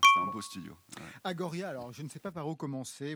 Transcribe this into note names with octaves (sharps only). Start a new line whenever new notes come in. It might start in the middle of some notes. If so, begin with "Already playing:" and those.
C#6 D7